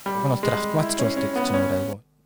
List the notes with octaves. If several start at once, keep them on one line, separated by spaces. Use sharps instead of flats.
G3
G#3
E4
C#4
C#4
B3
C#4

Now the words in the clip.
Уг нь бол тэр автоматжуулалт гэдэг чинь өөр айгу